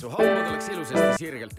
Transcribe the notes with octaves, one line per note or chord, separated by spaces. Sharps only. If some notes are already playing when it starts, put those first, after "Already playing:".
A3 G4 D5
G3 E4 B4 D5